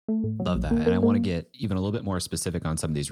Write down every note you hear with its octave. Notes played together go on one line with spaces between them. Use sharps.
A3
A2
F#3
A#1
A#3
A#3
A#3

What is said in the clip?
Love that. And I want to get even a little bit more specific on some of these